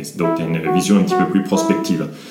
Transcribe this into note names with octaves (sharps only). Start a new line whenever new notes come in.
E4
F#4
F#4
E4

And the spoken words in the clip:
donc, tu as une vision un petit peu plus prospective.